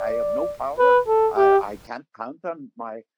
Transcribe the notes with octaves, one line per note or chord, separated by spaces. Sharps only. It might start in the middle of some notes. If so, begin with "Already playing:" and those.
Already playing: D5
B4
A4
G4